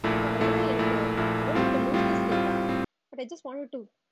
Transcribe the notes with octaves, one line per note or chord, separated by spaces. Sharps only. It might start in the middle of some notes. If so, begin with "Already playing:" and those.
A#1 A#2 A3 E4
A#1 A#2 A3 E4
A#1 A#2 A3 E4
A#1 A#2 A3 E4
A2 G3 C4 F4
A2 G3 C4 F4
A2 G3 C4 F4
A2 C4